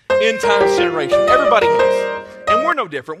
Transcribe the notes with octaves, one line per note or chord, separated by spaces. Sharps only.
C5
A#4
G4
F4
D5
D#5
D5
A#4
C5
D#5